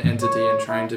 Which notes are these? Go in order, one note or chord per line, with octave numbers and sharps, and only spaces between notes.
C#5
E4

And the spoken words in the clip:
entity and trying to